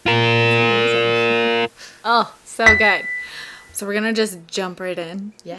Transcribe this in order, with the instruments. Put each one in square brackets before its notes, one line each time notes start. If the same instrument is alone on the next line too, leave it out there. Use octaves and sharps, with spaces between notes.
[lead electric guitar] F4 A#4
[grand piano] B6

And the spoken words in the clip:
Yeah. Thank That's you. amazing. oh, so good. So we're gonna just jump right in Yeah.